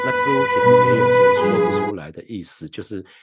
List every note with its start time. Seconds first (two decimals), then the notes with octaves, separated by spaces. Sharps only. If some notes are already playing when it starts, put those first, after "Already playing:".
Already playing: B4
0.60 B2 G3 B4
0.99 B4
1.40 G2 F3 G#4